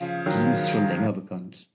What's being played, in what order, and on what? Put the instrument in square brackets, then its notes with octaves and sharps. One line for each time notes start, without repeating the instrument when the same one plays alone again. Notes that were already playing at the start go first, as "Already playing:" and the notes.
Already playing: [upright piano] C#3 F3
D#3 F#3